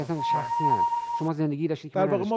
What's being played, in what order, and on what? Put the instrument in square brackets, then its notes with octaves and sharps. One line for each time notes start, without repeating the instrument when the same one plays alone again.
[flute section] A#5